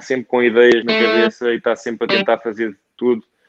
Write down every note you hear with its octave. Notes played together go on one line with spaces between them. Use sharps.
A3
G3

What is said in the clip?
sempre com ideias na cabeça e está sempre a tentar fazer tudo